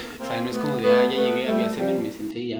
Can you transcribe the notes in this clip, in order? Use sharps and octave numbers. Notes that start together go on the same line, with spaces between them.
A#3 C4
A3 B3
A3 B3
A3 B3
G3 A3
F3 G3